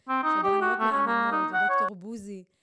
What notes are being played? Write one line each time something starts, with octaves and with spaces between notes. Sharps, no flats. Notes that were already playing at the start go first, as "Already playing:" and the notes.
C4
D#4
G4
F#4
A3
C#4
A#3
D#4
F#5
C#5